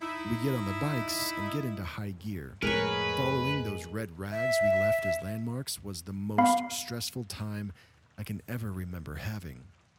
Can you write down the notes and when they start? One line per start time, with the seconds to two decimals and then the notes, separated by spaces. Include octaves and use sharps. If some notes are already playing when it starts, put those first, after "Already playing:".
0.01 D#4 E4
2.62 F2 A2 G#3 G#4 A#4 B4 C#5
4.32 E5
6.38 B3 F5 B5